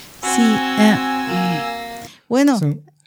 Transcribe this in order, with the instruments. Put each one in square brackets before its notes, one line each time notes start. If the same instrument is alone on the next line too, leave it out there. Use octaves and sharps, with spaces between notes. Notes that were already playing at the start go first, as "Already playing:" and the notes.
[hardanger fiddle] C4 F#4 [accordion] G#5 E6
[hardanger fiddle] A#3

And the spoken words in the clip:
Sí, eh, bueno,